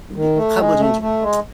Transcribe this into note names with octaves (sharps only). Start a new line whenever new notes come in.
D#3
A3
G#3
A3
A3
G#3